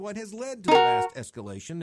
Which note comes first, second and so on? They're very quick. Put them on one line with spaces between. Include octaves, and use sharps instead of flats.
D#4 A#4 F#4